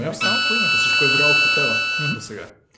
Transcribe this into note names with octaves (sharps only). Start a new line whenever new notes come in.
E6 F#6